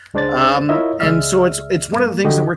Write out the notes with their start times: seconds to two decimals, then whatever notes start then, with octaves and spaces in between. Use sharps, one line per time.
0.14 C#2 G#3 D4 C5 D5 A6
0.69 E4 F4 A#4 C#5 D#5 E5
1.00 C#2 G#3 D5 E5 F6
1.93 G2 A#3
2.24 D3 F#4 G4 D#5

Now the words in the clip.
Um, and so it's it's one of the things that we're